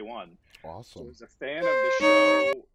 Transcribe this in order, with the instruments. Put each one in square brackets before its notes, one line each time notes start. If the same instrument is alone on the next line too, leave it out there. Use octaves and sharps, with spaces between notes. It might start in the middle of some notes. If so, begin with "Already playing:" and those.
[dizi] C5
[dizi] D#4 [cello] C#5